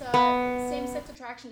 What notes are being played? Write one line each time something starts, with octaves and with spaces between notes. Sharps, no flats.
B3